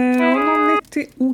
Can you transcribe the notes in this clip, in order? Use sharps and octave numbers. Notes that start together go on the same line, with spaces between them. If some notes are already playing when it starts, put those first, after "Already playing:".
E4
G#4